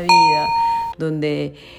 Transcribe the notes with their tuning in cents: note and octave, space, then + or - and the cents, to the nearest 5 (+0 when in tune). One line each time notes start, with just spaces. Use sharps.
A#5 -15